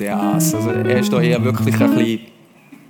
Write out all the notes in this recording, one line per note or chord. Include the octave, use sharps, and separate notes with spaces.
G#3
D#4
E3
A2 E4
F#4
A2
F#4
G#3
E3
A2
A2
A3 C#4
D#4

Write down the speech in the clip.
er aß. Also er ist da eher wirklich ein bisschen